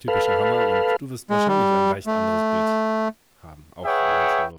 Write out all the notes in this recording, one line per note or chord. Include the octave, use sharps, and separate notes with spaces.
A4 B4 F5
G#3
G3
A3
G#4 B4 C#5 E5 F#5 G5